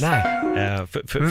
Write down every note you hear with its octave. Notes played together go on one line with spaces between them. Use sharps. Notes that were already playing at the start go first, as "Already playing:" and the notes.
F#5
B3 F5
D#4 F#4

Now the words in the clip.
Nej, Eh, för, för, Mm.